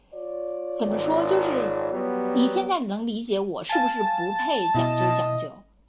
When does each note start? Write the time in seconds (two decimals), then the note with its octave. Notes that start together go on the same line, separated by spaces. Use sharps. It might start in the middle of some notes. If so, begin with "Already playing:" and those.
0.14 F4 C#5 D5
0.86 G#1
1.92 F#3 G3 B3
3.69 F5 G#5 A5
4.75 B2 E4 D#5